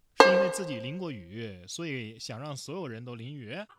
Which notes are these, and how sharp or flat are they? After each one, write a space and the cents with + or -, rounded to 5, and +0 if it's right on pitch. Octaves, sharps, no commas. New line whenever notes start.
C5 +25